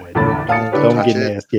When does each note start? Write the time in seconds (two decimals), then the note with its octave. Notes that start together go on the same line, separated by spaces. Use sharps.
0.15 A#1 E2 D3 A4 B5 A6
0.49 F5 A5 D#6 A6 C#7
0.72 D3 D4 E4 G4 B4 C#5
0.97 D#5 G5